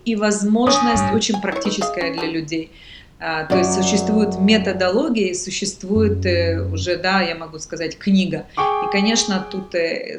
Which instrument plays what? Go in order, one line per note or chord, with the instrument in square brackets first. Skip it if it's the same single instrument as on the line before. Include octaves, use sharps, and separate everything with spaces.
[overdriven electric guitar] F#2 G#5 [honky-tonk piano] C#5 D#6
[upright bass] A1 G2
[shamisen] G#5
E4 C#5
A3 D#4 B4
G#4 D#5 F5
C#4
D3 G3 A5
[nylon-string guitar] F#2 D5
[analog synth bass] F#2
[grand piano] G#4 G5 C#6 D6